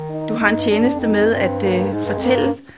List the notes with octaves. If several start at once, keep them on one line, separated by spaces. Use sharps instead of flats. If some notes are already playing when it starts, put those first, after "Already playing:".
Already playing: D#3
D#4
F2 D#4
G2
F2 D4
G2
F2
D#4
G2 C4
A#3
G#2 G#3
G2
F2
A#3
G2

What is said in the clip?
du har en tjeneste med at øh, fortælle